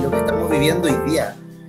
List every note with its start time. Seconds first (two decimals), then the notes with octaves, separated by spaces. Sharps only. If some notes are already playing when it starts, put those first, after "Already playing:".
Already playing: F3 A4
0.12 A3 A#4 D5
0.32 A4
0.50 G4 A#4 D5
0.70 F3
0.83 D5
0.89 G4 A4 C5